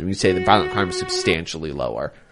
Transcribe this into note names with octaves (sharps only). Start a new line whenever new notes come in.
F#4
F#4